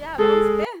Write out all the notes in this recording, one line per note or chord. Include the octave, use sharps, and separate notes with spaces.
G#3 G#4 A4